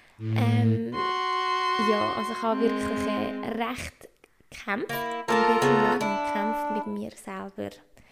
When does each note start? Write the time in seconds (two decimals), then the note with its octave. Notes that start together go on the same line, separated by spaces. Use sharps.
0.18 A2
0.95 F#4 C6
2.50 G#3 C4
4.89 A#3 E4
5.28 A#3 F4 A4 A#4 A5 A#5
5.62 C#3 B3
6.01 D4 E4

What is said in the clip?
ähm, ja, also ich habe wirklich äh, recht gekämpft und jetzt im Nachhinein gekämpft mit mir selber,